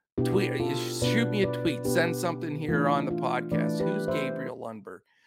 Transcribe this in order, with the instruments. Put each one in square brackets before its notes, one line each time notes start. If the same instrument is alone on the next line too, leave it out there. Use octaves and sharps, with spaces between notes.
[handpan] B2 B3 D4 E4 G4
F4 A4
B2 B3 D4 B4 D5
B4 D5
B2 B3 D4 G4 B4
E3 A3 D4 F4
F4
E3 A3 D4 B4 D5
G4 B4
C5 E5